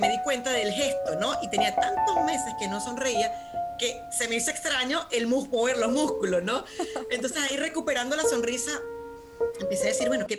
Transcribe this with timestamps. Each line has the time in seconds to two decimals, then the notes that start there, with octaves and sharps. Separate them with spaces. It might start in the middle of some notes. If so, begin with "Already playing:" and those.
0.02 F#5
0.54 D#5
0.80 C#5
1.05 D#5
1.33 F5
1.58 F#5
1.78 F#5
1.97 A5
2.16 F#5
3.15 F5
3.54 F5
5.70 C#5
5.89 C5
6.08 A4
8.24 A#4
9.40 A#4
9.61 C#5
9.80 C5
10.00 D#5